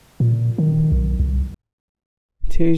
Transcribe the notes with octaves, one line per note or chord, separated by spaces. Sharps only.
A#2
D#3
B1
C2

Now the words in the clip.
anything.